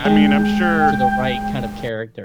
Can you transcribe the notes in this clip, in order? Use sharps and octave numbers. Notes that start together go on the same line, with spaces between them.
G#3 G5